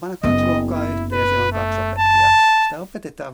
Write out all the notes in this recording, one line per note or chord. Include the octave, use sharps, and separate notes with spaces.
F#1 B3 D#5
E4
B4
A3
A5